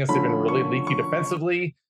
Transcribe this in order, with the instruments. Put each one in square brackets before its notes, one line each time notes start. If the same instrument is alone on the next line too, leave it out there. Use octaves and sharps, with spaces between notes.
[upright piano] D3 F3 A3 C#4 B5
C#6
C#6